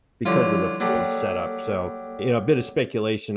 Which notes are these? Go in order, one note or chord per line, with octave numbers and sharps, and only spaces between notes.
D3 F3 G3 C#4 E4 F4
F#3 G3 A#3 A4